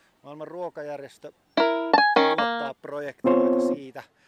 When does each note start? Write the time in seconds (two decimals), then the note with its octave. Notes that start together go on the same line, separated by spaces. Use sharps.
1.57 E4 A#4
1.93 G#5 A5
2.16 D#3 C#4
2.38 A#3
3.24 B3 C4 F4 C5 C#5